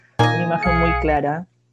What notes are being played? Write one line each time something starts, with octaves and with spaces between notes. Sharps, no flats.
A#2 D#3 A#3 D#5 G#5
B1 G#4 F5 C#7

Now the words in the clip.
una imagen muy clara